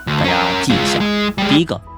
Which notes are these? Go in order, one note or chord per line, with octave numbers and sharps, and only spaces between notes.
D2
C#4 A#4
G#3 F4
G#3
G3 G#3